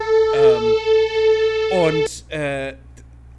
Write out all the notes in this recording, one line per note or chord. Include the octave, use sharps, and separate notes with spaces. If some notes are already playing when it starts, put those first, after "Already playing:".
Already playing: A4
A4